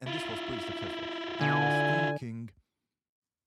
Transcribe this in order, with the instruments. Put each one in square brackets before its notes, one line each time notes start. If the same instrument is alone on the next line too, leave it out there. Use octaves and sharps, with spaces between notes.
[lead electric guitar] E4 F4
[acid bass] D3 [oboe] G#5